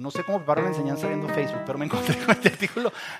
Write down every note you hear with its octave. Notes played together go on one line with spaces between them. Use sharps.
C#5
D#3
G3
D#4
E4
B3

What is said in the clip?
No sé cómo preparo la enseñanza viendo Facebook, pero me encontré con este artículo